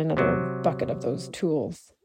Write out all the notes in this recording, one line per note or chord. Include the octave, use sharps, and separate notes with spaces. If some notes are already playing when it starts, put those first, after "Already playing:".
C3 F#3